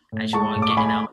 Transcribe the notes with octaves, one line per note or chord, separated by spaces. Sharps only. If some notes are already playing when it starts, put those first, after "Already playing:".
A2
G#3 A5 C#6
A2
D6
C#6
A2 G#5 B5